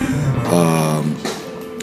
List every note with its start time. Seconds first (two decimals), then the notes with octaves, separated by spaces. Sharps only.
0.01 C4
0.12 D3
0.23 C3
0.34 A#2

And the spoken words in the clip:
um,